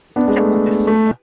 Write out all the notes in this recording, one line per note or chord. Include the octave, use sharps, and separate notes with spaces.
B3 D4
G#3 B3
A3
A3